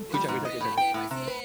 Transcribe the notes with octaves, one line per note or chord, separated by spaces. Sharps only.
G3
G#2
D#5
A2
G5
A2
C3
B4